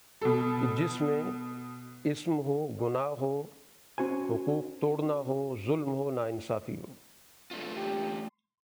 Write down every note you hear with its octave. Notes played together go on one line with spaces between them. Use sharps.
B2 A4
C#4 F#4 C5 G#5
A3 D4 F4
G4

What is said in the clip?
کہ جس میں اسم ہو، گناہ ہو حقوق توڑنا ہو، ظلم ہو، ناانصافی ہو۔